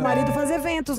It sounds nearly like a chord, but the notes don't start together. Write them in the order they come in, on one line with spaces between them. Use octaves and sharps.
C#5 A5 D5